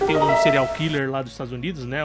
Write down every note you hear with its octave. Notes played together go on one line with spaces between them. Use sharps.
G4
A#4
D#5
A#5
E5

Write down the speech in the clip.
Tem um serial killer lá dos Estados Unidos, né?